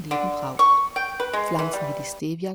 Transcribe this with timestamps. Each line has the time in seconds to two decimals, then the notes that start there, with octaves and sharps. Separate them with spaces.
0.11 D3
0.59 C#6
0.96 G5
1.20 B4
1.33 G#3
1.59 E3
1.73 G3